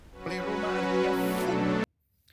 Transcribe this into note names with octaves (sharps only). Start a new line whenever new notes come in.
F#3 C#4 F#4 B4
B2 F#3 A3 D4 A4